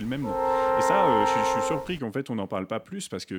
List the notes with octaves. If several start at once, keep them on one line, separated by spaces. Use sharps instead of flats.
C4 A4 A#4 C5 A#5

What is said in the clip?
le même nom. Et ça, euh, je, suis surpris qu'en fait on n'en parle pas plus, parce que